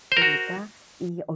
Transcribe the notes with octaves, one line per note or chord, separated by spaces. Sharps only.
F#4 A#4 C5